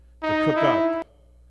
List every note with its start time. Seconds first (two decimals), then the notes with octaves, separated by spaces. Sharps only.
0.23 D#4
0.56 E4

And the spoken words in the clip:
to cook up,